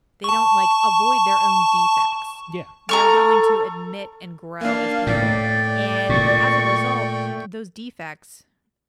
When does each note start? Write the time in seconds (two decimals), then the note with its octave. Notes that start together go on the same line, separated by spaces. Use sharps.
0.24 A5 C#6
2.89 A4 A#5 C#6 F6
4.61 A#3 D4 F5
5.07 A2 A3 D5 G5
6.09 A#2 C#6